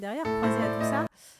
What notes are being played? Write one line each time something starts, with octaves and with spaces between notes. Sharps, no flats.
A2 A4
A2 C5
A2 D5
A2 D#5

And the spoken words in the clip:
derrière, croisé à tout ça.